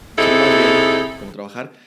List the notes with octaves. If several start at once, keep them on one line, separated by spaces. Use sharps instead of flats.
C3 D#4 E4 G#4 A4